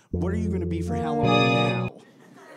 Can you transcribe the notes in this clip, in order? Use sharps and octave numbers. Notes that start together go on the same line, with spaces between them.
F2
A#3
B2 F#3 G#4 D5 D#6